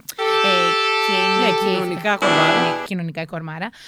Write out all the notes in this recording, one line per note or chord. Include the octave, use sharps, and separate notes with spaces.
G4 A4
B2 D4 E4 G4 G#4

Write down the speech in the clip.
Ε, και είναι Ναι, οκ. κοινωνικά κορμάρα. Ναι, κοινωνικά η κορμάρα.